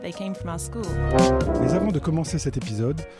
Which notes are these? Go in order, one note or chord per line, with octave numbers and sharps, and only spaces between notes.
C3
A#1 G2 E4